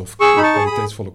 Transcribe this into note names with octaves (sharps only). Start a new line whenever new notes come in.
G#4 C#6 E6
D#4 B5
A5 C#6
G#4
G#4 B5 D#6